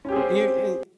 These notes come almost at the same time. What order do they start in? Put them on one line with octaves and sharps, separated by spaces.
C#4 G4 G#4 C4